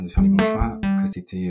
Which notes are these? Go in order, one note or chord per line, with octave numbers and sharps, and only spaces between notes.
G3
A3
A3
G3